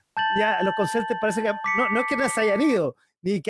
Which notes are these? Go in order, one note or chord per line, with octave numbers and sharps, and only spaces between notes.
A5 G6 A6 F#7
D6 B6 C#7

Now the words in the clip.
ya los concertes parece que no, no es que no se hayan ido, ni que